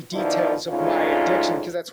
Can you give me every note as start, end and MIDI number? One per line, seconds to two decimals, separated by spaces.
0.14 0.55 47
0.14 0.55 51
0.14 0.55 53
0.14 0.55 64
0.14 0.55 74
0.68 1.69 38
0.68 1.69 44
0.68 1.69 49
0.68 1.69 61
0.68 1.69 65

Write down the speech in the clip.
details of my addiction because that's